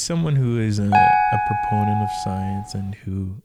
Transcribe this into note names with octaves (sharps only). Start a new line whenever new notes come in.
F#5 G#5